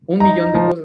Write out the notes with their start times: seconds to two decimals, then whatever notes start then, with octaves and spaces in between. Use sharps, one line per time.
0.20 D#4 A#5
0.55 F3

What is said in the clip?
Un millón de cosas.